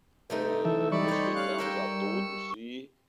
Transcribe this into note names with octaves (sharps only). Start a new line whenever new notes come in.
C3 A3 D#4
E3 A4 E5
G3 D#4 D5 B5 C#6
C5 C#5
C#4 F5 F#6
G4 A#4 G5 E6